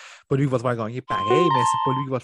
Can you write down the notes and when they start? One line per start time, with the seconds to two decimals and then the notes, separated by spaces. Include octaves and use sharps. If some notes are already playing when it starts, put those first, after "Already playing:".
1.08 C6
1.30 F#4
1.51 A5 A#5